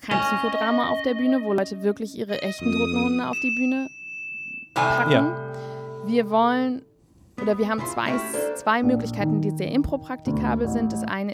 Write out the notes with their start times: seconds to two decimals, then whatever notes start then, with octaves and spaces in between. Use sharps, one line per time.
0.11 C#4 D#5
2.29 D#5
2.61 F2 D#6
3.33 E7
4.76 A2 C3 G3 G#5
7.38 B3
7.78 C#3 E4 F4 C6
8.06 A3 C#4 E4 F#4 G4
8.34 A#3 D4 A4 C5
8.83 A#1
9.20 D#3
10.26 D2
10.64 A1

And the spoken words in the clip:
kein Psychodrama auf der Bühne, wo Leute wirklich ihre echten toten Hunde auf die Bühne packen. Ja. Wir wollen oder wir haben zwei, zwei Möglichkeiten, die sehr impro-praktikabel sind. Das eine